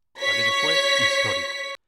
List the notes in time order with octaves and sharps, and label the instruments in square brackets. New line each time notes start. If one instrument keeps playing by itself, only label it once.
[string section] C#5 B6